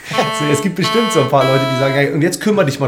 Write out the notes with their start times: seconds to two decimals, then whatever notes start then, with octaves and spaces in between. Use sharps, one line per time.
0.13 A3
0.84 A3
1.41 E4